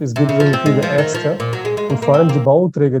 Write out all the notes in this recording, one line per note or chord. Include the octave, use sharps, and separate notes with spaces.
C3
C#3
F3
C4
G#3
F3
D#3
F3
A#2
F#3
G#3
G#3
A#3
A#3
C4
A#3